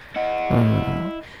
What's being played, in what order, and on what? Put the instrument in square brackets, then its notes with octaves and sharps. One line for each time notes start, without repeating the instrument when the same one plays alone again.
[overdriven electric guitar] E4 F#5 [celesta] D#5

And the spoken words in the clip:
うん。